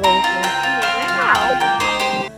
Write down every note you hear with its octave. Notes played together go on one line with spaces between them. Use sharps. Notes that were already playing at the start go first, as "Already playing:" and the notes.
C4 A#5
F4
C4 G5
F4
C4 F5
F4
F5
C4
G5
F4
A#3 G5
D#4 C5
G4 C5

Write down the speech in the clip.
bom, muito bom. Entendeu? Legal, muito bom.